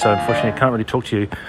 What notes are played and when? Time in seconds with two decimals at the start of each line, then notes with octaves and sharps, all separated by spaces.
0.01 F3 F5 G#5
0.18 D2
0.29 D5
0.33 D3 D#5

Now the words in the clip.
So unfortunately, I can't really talk to you